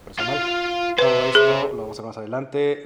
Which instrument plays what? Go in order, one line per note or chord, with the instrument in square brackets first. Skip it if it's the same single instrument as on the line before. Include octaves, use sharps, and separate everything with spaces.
[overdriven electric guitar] F4 F5
[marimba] B4 [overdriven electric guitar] C5 E5
[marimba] G#4